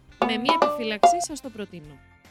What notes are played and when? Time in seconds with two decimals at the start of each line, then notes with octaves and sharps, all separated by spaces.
0.22 B3
0.49 E4
0.62 D4
1.03 F5